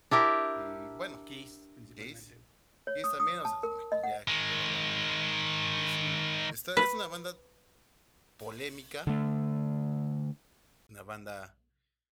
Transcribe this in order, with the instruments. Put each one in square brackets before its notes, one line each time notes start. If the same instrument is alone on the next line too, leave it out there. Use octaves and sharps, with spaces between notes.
[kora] D4 E4 G4 A#4
[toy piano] C#5
D#6
D#6
A5
A#4
D#5
F#5
[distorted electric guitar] D#3 G#3
[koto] B4
[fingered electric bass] D3 A3